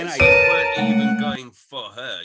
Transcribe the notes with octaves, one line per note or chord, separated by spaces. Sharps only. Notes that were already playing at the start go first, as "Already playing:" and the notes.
A#4 B4 C#5 A5 D7 D#7
C3 G#3 A3 F#5